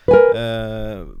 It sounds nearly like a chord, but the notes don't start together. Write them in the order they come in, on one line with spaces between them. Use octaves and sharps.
B4 G#5 A#4